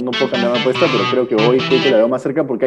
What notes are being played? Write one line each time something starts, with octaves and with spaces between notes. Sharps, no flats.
A3
G3
D3
B2
D3
B2
D3
E3
E3
G3